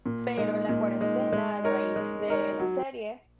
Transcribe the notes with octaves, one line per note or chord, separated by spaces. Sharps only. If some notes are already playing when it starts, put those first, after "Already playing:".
A#2
G#3 D#4
A#2
G#3 D#4
G#3
D#4 A#4 C#5
G#3
D#4 A#4 C#5
F#3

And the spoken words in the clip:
pero en la cuarentena, a raíz de la serie